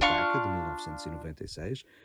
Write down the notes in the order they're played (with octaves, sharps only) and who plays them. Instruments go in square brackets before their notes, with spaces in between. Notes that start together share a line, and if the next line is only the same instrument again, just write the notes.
[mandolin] D4 F4 F5 C#6